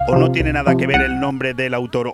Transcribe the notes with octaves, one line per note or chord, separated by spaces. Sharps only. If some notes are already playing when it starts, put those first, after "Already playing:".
Already playing: C2 F5
C3 F3
C2
C3 F3
C2 F#5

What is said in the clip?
¿O no tiene nada que ver el nombre del autor?